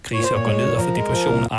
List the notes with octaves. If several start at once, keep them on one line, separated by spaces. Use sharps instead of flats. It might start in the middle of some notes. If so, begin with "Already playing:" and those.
A#2 C#5
C5
A#2 C#5
G#3
A#2
F3 A#4
G#3
F3
A#2